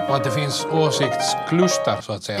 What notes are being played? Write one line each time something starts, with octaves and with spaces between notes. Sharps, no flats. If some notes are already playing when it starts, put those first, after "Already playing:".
Already playing: G2 D#3 D#5 F5
C#5
C#5
C5
A#4
G#4
A#4
C5
C#2 C3 F3 C#5
D#5
F5
G5
G#5
D#5
C#5